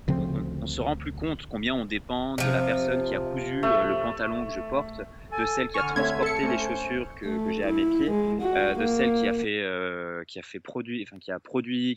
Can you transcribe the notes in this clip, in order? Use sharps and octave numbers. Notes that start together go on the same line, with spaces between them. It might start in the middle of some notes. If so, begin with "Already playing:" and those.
D2 C#3 F3 C4
C3 F3
A3
A4 G#5
D3 G#5 C#6 F6
A3 C4 C#5 E5 G#6
A4 C#7
A3 C#4 C5
A3
E4
G#3
F#4
A#3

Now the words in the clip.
on, on, on se rend plus compte combien on dépend de la personne qui a cousu euh, le pantalon que je porte, de celle qui a transporté les chaussures que, que j'ai à mes pieds, euh, de celle qui a fait euh, qui a fait produit, enfin qui a produit,